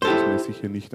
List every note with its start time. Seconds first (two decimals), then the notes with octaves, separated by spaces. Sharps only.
0.02 C5
0.05 A4
0.07 G4
0.10 E4